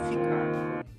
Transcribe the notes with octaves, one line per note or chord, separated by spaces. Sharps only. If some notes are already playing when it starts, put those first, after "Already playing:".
Already playing: D#2 F4
D#3 C4